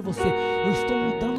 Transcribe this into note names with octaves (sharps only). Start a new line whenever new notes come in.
F#4 A#4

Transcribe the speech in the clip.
você. Eu estou mudando